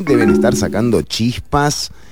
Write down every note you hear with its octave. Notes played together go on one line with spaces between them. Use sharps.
D4
F4
G#3
F#4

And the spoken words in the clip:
deben estar sacando chispas.